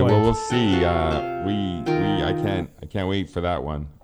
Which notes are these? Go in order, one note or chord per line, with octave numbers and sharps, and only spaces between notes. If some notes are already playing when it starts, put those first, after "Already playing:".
A4
C3 C4 F#5 G5
F4 F#4 F5
C5 F5
D#3 F4 A#4 G5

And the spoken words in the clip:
Well, we'll see. Uh, we we I can't I can't wait for that one